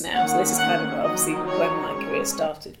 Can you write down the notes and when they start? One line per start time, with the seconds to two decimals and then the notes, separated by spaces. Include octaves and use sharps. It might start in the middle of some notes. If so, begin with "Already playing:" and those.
0.13 D#3 A#3 C#4 F#5
0.58 F#5
1.03 D#3 F#3 D#4 D#5
1.49 C#5
1.94 G#3 C#4 C#5